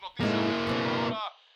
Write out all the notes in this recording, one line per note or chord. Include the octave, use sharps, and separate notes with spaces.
A2 G#3 A#3 D#4 E4
B2 C4 D4